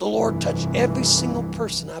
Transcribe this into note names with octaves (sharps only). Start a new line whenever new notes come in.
F1 C2 G2 E3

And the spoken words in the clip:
the Lord touch every single person I